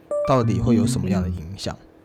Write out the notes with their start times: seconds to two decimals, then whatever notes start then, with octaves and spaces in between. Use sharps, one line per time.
0.11 D5
0.25 D6
0.44 A#2
0.66 A#3
0.84 C3
1.04 F#3
1.21 F2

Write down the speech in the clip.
到底会有什么样的影响？